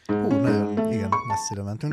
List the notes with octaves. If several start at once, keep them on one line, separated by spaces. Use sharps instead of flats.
G#2
C#4
G#2
A3
C#6
A5